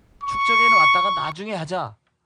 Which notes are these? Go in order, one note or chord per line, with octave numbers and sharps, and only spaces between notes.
C#6